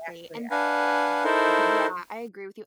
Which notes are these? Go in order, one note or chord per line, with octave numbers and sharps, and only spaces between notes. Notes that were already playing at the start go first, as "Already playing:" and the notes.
D4 B4 F5 F#5 G#5
D#4 E4 A4 A#4 C5